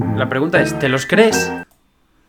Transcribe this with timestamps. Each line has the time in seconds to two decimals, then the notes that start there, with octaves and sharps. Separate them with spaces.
0.01 F2
0.31 G4
0.55 D2 E3 D#4 A4 G6 D#7
0.85 A6 B6
1.14 G#3
1.30 F2 F#4 A#4 G6 E7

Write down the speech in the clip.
La pregunta es: ¿te los crees?